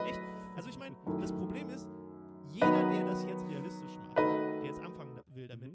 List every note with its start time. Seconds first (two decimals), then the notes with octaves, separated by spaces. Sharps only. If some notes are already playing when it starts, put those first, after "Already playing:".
Already playing: F#3 A3 E4 B4 D#5
1.07 F#2 D#3 A3 E4
2.61 D#3 F#3 B3 D#4 B4 D#5
4.16 D#3 A3 D#4 F#4 A4 B4 D#5